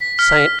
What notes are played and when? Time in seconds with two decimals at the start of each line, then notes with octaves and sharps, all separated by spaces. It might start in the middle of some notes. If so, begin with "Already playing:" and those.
Already playing: B6
0.19 F6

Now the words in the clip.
St.